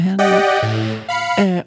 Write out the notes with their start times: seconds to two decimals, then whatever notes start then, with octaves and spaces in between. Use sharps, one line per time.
0.19 G4 D5 D#5 F#5 G5
0.62 A2
1.08 F5 B5 C#7